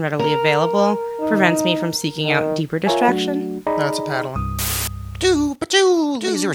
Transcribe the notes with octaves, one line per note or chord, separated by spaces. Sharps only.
A#4
D#4
D#3
F4 A#4 C#5 E5 G#5
F#3 A3 D4 F#4
D#4 G#4 D5 D#5 A#5 B5
C2 G2 D#6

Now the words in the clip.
readily available prevents me from seeking out deeper distraction. That's a paddling. Laser